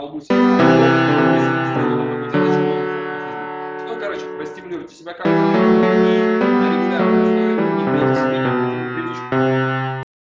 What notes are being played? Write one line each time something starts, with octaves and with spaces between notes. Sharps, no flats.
G3 B3
C3 E3
D3
C3 E3
B2 D3
D3 F#3
E3 G3
F#3 A3
F#3 A3
G3 B3
F#3 A3
E3 G3
C3
D3
C3
C3
B2
C3